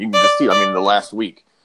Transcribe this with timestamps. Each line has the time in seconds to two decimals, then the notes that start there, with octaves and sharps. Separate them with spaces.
0.13 D5
0.51 D5